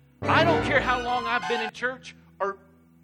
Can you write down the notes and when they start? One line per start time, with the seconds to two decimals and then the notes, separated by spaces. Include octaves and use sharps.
0.22 G2 C#3 A3 D4 B6 C#7
0.46 G3 D4 E4 A#4 F5 F#5
0.57 A#1
0.84 D#6 F#6
1.08 C6
1.42 F#5 G#5 A5 F#6 G6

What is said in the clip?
I don't care how long I've been in church or